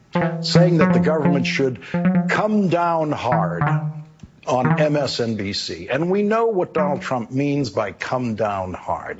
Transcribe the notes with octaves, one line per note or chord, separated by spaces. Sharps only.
F3
E3
E3
F#3
F3
F3
F3
F#3
F3
E3
D3
D#3
D#3
E3
F#3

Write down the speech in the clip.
saying that the government should come down hard on MSNBC. And we know what Donald Trump means by come down hard.